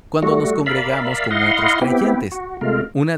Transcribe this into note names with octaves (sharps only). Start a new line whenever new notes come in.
G3 A3 F#4
A#4 D5 E5 F5 B5
E4 D#5 F5 F#5 C6
B3 C4 E4 G4
F#4
C3 G#3 A3 F4 A#4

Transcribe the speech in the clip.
cuando nos congregamos con otros creyentes. Una